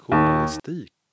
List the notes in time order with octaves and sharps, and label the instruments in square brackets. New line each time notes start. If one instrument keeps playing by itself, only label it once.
[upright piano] D#2